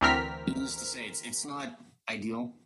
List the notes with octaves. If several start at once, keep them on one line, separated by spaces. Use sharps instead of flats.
D2 E3 C4 A#4 F6 B6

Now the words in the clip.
needless to say, it's it's not ideal.